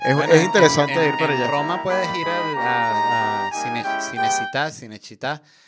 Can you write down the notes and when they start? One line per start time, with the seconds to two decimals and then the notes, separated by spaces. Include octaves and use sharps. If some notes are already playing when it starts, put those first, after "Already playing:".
Already playing: G#5
0.25 A#3 C#4 E4 A#5
0.58 A#3 E4 G4 B5
0.91 G#3 B3 D#4 G4 A#5
1.23 A#3 E4 G4
1.56 G3 A#3 E4 G4
1.88 G3 A#3 D#4 G4 B5
2.21 G#3 D#4 G4
2.53 A#3 C#4 G4 A#5
2.86 G#3 D#4 G4
3.19 B3 D#4 G4
3.52 G3 A#3 D#4 G4 G#5
3.84 G#3 C#4 E4 G4 G5
4.16 G#3 B3 G4 G5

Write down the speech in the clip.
Es, Bueno, es en- interesante en- ir para en allá. Roma puedes ir al- a, a Cine, Cinecittà, Cinecittà,